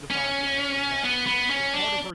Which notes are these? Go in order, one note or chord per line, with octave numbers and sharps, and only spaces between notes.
C#4
B3
B3
C#4
D4